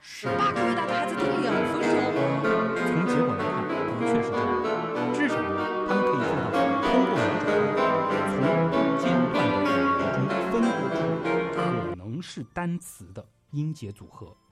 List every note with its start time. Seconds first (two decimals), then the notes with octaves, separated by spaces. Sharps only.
0.24 E2 C#3 F3 G#3
0.55 A#2 G3 A#3
0.86 G3 C4 F4
1.17 D2 C#3 F#3 A3 D4
1.49 G2 D#3 G#3 B3 E4
1.80 G#2 D#3 G#3 B3 E4
2.12 E3 A3 C#4
2.43 C3 F3 A3
2.74 F3 G#3 B3
3.06 D#3 G3 B3
3.37 D3 F#3 A3
3.69 G2 D#3 G#3 C4 E4
4.00 B2 G3 A#3
4.32 B2 G#3 B3 D4 F#4
4.63 E3 A3 D4 F4 A4
4.94 B2 G3 B3 D4
5.26 G3 A#3 D#4 G4
5.57 G3 A#3 D#4 F#4
5.88 G3 B3 D4 F#4 B4
6.20 F#2 D#3 G#3 C4 E4
6.52 G#2 F3 A#3 C#4
6.83 F#3 B3 E4 G4 A#4
7.14 G#2 F3 A3 D4
7.46 G2 D#3 G#3
7.77 G#2 E3 G3 C4
8.08 G2 D3 G3 C4
8.40 E2 C#3 E3
8.72 C3 E3 A3 C#4
9.02 D2 C3 F3
9.34 G3 B3 D4
9.66 F3 G#3 C#4
9.97 D2 C3 E3 G3
10.28 F#3 A3 C#4 F4
10.59 G#2 E3 G3 C4 E4
10.91 D2 C#3 E3
11.23 F3 G#3 C#4 F4 A#4
11.54 D2 D3 F3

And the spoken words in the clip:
是。八个月大的孩子听两分钟啊，从结果来看，的确是这样的。至少呢，他们可以做到通过某种方法，从不间断的语流中分割出可能是单词的音节组合，